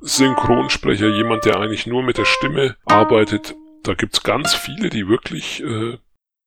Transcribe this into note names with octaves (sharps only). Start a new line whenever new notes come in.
D4
D5
C5
D#4
F5